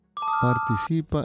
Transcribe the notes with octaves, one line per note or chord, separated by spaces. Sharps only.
D6
A5
D#6
F6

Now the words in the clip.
Participa